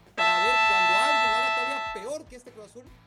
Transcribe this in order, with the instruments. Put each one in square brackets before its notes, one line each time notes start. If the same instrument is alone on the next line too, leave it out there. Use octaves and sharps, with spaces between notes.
[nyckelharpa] E5 A5